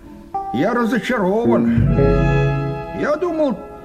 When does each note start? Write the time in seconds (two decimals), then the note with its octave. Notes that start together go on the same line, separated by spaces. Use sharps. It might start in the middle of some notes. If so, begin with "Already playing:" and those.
0.34 G4
1.45 A#2
1.98 C#3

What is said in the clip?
я разочарован. Я думал,